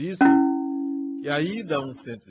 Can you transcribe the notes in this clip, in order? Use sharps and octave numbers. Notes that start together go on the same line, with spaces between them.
C#4 E4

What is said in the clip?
isso que a ida a um centro